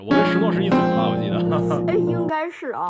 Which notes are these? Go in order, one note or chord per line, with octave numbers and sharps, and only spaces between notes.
F3 C#4
G#3
F3
A#2
F3 C4
G#3
A#2
A#2
F3
A#2
A#2
F3
F3
A#2